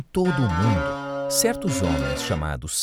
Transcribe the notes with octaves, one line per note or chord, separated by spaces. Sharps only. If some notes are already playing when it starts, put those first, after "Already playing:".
F3
D3
C3
C#3
C3
C3
B2
A#2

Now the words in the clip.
todo o mundo, certos homens chamados